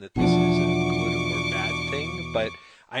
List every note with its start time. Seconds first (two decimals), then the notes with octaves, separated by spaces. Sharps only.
0.16 E2 B2 F3 D4 C#6 D6